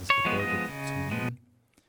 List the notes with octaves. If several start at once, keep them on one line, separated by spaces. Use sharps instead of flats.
C#5
F3 G#3 B3
D#5
C#3
F3 G#3 B3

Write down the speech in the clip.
es bedeutet zu lieben.